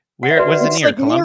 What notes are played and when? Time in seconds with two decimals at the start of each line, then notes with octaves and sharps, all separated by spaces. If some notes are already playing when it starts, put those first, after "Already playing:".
0.23 F#5
0.31 E5
0.37 F#4 B4 D5